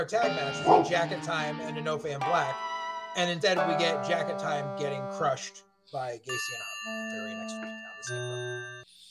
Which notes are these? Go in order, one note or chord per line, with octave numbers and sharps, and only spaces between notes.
D#2 C4 G#4 D5 G5 F6
D#3 D4
A#3
A3 F#4 G4 B5
G3 C#5 D5 E5 F#5 G#5 A5
D6 A6 F7
A3
B2 G6